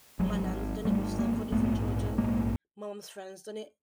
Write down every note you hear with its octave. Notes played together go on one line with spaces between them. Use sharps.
G#1 G#2 F#3 G#3
G#1 G#2 G3 A3
G#3 A#3
A#1 G#2 A3 B3
A#1 G#2 G#3 A#3